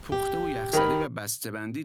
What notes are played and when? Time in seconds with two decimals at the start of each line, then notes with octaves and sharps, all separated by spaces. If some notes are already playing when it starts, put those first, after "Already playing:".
0.12 G4
0.73 D#3 A#4 B5